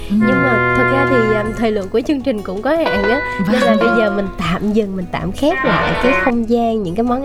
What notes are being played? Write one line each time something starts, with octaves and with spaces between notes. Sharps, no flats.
B2 F4
B4
B4
C#5
F4
C4
C3 E3 D4
A#3 B3 D4
A3 B3
F#3 F4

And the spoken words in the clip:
Ừ. Nhưng mà thật ra thì um, thời lượng của chương trình cũng có hạn á nên là Vâng. bây giờ mình tạm dừng mình tạm khép lại cái không gian những cái món